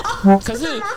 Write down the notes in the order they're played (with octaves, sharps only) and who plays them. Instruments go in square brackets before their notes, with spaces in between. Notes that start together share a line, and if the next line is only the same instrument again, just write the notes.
[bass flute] G3